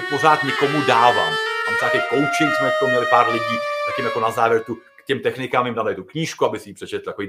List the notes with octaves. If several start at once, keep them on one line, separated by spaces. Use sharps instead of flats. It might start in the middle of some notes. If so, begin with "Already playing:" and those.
Already playing: F#4
A4
G#4
G4
A4
A4
A#4
A#4
D#5
F5
F5
F5
D#5
D5
C5
C#5